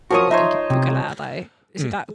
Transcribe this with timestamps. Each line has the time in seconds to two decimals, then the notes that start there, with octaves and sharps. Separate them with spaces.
0.11 F3 F#4 A#4 C#5 D#6
0.31 D#4 C5 C#5 E5
0.70 C3